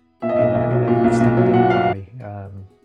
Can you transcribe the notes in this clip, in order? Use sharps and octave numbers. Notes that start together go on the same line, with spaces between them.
A#2 E5
D#5
B1 E5
B1
F#3
A#2
B1
B1
F#3
A#2 F#5
F5